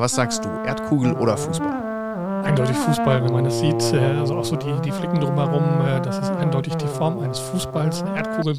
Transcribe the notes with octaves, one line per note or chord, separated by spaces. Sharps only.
C4
A#3
A3
E3
C3
C3
D3
E3
D4
C4
A3
F3
G3
G3
A3
D4
A#3
A#3
A3
A#2
C3
D3
E3
G3
F3
E3
F3
G3
G3
F3
E3
E3
D3
C3
C3
A#2
C3
C3
E3
F3
G3
A3